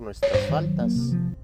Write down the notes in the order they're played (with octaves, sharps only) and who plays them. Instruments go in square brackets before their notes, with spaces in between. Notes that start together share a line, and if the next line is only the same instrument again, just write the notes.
[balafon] C#5
[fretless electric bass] G2 [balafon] C5
[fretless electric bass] D#3
F#3
A#3
C3
F3